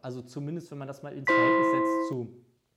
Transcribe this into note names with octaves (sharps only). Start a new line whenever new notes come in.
E4 C5 C6 B6